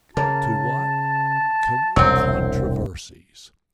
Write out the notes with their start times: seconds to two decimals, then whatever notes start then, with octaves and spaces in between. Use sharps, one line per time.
0.17 C#3 A#3 A5
1.96 E1 C2 F#3 C4